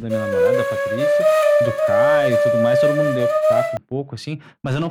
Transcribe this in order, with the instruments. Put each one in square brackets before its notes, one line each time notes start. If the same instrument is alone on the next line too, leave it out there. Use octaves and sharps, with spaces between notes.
[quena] C#5
B4
C5
C#5
D5
D#5
D5
C#5
D#5
D5
D5
D5
D#5
D#5
E5